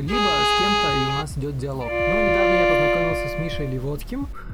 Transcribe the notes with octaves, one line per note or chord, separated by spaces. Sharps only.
G#4
F4 D5